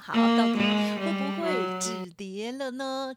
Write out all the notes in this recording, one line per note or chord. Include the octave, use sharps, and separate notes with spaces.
A#3
G#3
G3
F#3